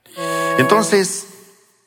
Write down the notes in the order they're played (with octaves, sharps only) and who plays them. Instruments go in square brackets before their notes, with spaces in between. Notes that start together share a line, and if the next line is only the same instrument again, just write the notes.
[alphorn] E3 [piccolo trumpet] C#5